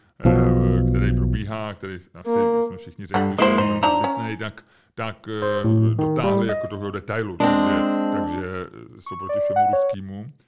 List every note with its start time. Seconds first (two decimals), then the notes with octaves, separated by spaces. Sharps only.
0.25 B1 B2 F3
2.26 A#3
3.14 G2 D3 G3
3.38 G#3 A#3 E4 C5 D#5
3.58 G#2 D#4 C5
3.83 F3 D4 D#4 A#5
4.04 C#4
5.42 C5
5.64 A2
5.99 D#3
6.24 G3
6.49 D#5
7.40 G#3 C4 D4
9.06 C#6
9.29 D5
9.56 F#5
9.73 C#5